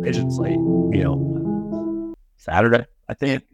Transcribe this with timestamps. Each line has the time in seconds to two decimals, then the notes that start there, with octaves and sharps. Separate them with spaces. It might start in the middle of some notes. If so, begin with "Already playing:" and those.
Already playing: F2
0.14 C3
0.39 E3
0.65 F2
0.92 C#3
1.19 E3
1.45 G#3
1.72 E4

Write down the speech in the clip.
They just played, you know, Saturday, I think.